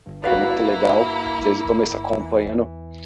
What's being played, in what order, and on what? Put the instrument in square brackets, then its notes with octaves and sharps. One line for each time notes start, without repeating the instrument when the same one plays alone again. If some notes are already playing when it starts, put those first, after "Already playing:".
[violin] A#3 E4 [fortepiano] F#4 B4 [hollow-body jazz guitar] D5 F5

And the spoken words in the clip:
que é muito legal desde o começo acompanhando